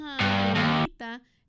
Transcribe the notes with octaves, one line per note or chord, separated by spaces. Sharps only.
G2
D#2